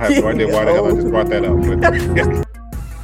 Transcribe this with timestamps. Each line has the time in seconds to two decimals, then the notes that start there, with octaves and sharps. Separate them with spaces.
0.22 B1 B2 D#3 F#3 D#4
0.84 B1 B2 F3 F#3 F4
1.11 F4
1.15 F#3 F#4
1.47 F1 D#2 C#3 F3
2.08 F1 D#2 C#3 F3 F#4
2.16 G#4
2.23 F#3 F#4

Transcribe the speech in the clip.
have no idea why the hell I just brought that up, but